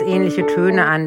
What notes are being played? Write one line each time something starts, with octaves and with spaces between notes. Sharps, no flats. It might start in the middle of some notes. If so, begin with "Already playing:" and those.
Already playing: A4
D4
A4
A3